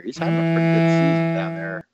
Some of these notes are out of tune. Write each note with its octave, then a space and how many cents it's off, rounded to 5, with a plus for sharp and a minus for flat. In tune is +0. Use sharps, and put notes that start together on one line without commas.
E3 +5